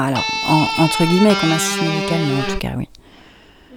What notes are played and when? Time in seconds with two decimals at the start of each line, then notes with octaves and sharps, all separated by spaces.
0.16 A4
1.30 G3